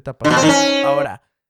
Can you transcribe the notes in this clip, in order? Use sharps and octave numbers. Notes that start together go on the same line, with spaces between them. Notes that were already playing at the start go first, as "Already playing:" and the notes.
D3
B2
C4
D#3
C#4